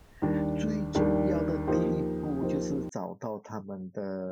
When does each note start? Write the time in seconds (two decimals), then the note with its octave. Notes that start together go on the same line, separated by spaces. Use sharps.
0.22 D#2 D#3 G3 D4
0.95 D#2 D#3 G3 D4
1.67 F3 A#3 D#4 G4 C5
2.41 F3 A#3 D#4 G4 C5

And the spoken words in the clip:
最重要的第一步就是找到他们的